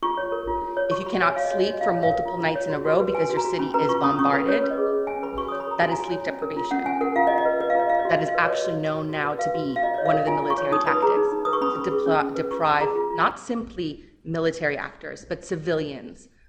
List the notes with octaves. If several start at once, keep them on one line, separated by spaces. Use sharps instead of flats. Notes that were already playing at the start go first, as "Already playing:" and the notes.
F4 C#6
C#5
A#4
F4
F4
C#5
F#4 C#6
F#4 B5
C#5 G#5
C#5 F5
D#5
F#4 C#5
F#4 D#5
F4 F5
C#5
F5
A#4
F4
F4
C#5
F#4
F#4
B4
B4 G#5
F#4
A#5
F#4
C#4 B5
B4 A#5
F4 C#6
C#4 D#6
C#4 C#6
B4 B5
C#4 C#5
B4
D#5
G#4
C#4
C#4 G#5
B4 B5
F#4 C#6
C#5 D#6
B5
A#4 A#5
F#4 G#5
A#5
F#4 G#5
C#5
C#4
A#4
F4
C#4 F#5
C#4 G#5
A#4 F#5
F4 F5
D#5
F4
D#5
B4
B4 D#5
F5
F4 D#5
F4 F5
D#5
F#4 F5
F#4 D#5
F5
B4 D#5
C#5
B4 D#5
F#4
F#4
F#4
F#4
B4
B4 F5
F#4
F#4
F5
F4 D#5
C#5 D#5
F5
A#4
F4 G#5
F4
C#6
C#5
D#4 D#6
B4 B5
G#4 A#5
D#4
D#4
B4 D#6
C#6
C#4 B5
B4
G#4
C#4
C#4
B4
F4 C#6
B4 B5
G#4 A#5
F4
F4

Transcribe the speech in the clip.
If you cannot sleep for multiple nights in a row because your city is bombarded, that is sleep deprivation that is actually known now to be one of the military tactics to depl- deprive not simply military actors, but civilians